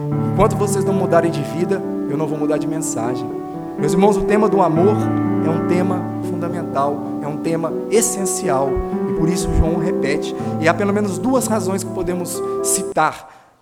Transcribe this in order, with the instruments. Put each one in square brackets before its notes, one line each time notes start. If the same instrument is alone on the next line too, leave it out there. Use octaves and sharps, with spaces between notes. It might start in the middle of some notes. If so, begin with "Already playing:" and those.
Already playing: [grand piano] D3
A2
A2
G3
E4
E4
E4
G3
D4
E3
D4
E3
D4
F#4
F#4
E3
G3
E3
F#4
E3
A2
D4
G3
D4
A2
D4
F#3
C3
C3
D4
D4
B3
F#3
F#4
F#4
F#3
F#4
G3
E3
E3
G3
C4
C4
A2
C4
A2
F#3
A2
F#3
E4
C4
G4
E4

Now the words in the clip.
Enquanto vocês não mudarem de vida, eu não vou mudar de mensagem. Meus irmãos, o tema do amor é um tema fundamental, é um tema essencial, e por isso João repete. E há pelo menos duas razões que podemos citar